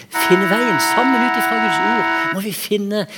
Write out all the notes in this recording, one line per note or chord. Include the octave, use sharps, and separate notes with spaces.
E4 F#5 A#5